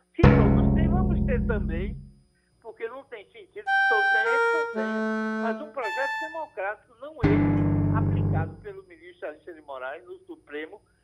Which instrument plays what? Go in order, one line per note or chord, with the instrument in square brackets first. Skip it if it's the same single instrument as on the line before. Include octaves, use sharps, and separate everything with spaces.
[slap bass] F1 C#2 F#2
[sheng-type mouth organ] G5
A#4
A3
A5
[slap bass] G1 E3 D4